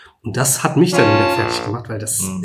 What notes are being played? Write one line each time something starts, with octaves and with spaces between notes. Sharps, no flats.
C#4 F4 A5
A#1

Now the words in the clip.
Und das hat mich dann wieder fertig gemacht, weil das mhm.